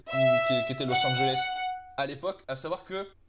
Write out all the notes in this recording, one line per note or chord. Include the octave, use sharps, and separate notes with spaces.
E5
F#5
F#5